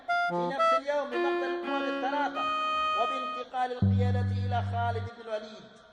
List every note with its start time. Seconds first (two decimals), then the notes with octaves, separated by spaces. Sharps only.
0.09 F5
0.30 F3
0.59 E5
1.12 F4
1.64 C#4
2.35 D#5
3.82 G2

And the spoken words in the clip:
في نفس اليوم بمقتل القواد الثلاثة وبانتقال القيادة إلى خالد بن الوليد